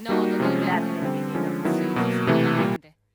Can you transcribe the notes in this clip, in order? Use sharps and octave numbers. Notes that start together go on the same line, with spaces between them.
G3 A#3 D#4 F#4
C3 F3 G#3 C#4
F3 A3 C#4
D3 G3 C4
D3 F3 G#3 C#4
D#3 F#3 B3 E4
B2 F#3 A#3
C3 E3 A3
A#2 G3 A#3